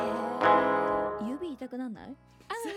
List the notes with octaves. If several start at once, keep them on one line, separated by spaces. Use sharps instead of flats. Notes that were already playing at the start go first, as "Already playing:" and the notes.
Already playing: G#2 E3 G#3
G#2 E3 G#3